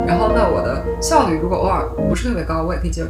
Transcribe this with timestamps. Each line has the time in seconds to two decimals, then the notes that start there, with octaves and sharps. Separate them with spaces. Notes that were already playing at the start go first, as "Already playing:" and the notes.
Already playing: F2 F3 A#3 F5
0.11 F5
0.30 D#5
0.86 A#4
1.14 A#4
1.41 A#4
1.79 A#4
1.97 D#3 G#3 C#4 D#5